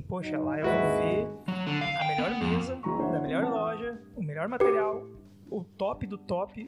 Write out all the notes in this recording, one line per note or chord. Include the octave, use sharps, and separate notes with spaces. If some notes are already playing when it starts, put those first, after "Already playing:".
F#3 D#4
G#1 D#2 G#3 E4 F#4 B4
F#3
D3
F5
G5
B3
F2
F#1 E3 F#3 A#5 C#6
D4 E4 C5 C#5 E5 F#5
C4
E3 C#4 B4 F#5 A5
D#6
G4 B4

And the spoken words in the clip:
poxa, lá eu vou ver a melhor mesa da melhor loja, o melhor material, o top do top,